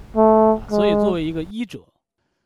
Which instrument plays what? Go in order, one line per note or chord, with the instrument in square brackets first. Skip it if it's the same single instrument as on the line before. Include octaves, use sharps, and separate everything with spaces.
[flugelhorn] A3
G#3